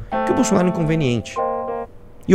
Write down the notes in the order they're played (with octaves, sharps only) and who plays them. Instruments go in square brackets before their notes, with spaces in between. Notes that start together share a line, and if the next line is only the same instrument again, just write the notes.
[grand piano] A3 [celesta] C5 E5 G5
[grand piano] A#3 [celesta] C5 D#5 G5 C6
[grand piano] A#3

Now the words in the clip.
Porque o Bolsonaro é inconveniente. E